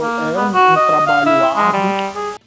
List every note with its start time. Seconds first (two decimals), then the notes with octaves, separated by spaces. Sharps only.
0.02 A#3
0.36 B3
0.54 F#4
0.76 D#5
1.07 F5
1.26 E4
1.56 G#3
1.73 G3
2.16 G#4